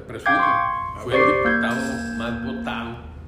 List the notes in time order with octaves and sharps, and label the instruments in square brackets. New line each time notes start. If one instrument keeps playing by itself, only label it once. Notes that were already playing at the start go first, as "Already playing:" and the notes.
[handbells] F5 G5 D6 G6 G#6
C6 C#6
G4 C5 D5 C#6 D6 C7
A#3 G6 G#6